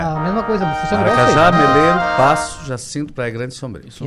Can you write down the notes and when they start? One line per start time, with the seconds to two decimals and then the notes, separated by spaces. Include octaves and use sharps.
0.13 G3 A#3 D#4 A#4
0.59 D#4 A#4 G5
1.05 D#4 G4 D#5 G5
1.51 C4 F4 D#5 G5
1.97 A#3 D#4 C5 F5